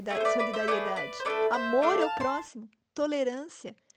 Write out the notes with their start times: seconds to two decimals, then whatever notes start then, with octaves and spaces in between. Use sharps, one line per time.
0.10 A3 E4 G#4
0.20 C5
0.25 B4 D5
0.39 B4 D5
0.53 C5 E5
0.68 A3 E4 G#4 B4 D5
0.96 B4 D5
1.20 C5
1.25 A3 D4 A4 B4 D5
1.54 C5 E5
1.82 A3 D4 A4 D5 F5
2.01 F5 A5
2.20 A5 C6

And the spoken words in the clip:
solidariedade, amor ao próximo, tolerância,